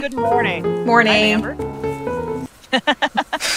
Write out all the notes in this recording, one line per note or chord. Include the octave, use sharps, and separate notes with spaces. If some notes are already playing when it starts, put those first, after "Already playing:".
G#1 A#4
B4
G#4 A#4
F3
F3 G#4
D3
D2
D2
C#2 A4
C#3 A4
E2 B4
A#4
C3 A4